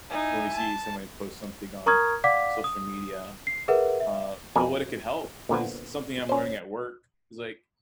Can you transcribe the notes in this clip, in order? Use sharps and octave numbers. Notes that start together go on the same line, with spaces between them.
D#4 E4 E5 G#5
A5
A#4 A#5 C#6 D#6 F6 G#6
D5 F5 F#5 D6 B6
D#6
C7
G#4 A#4 B4 E5 F#5
E5
F2 B2 A#4 D5 G#5
A#2 D3 F3 B3
C#4 C5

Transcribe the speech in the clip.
when we see somebody post something on social media. Uh, but what it could help is something I'm learning at work is like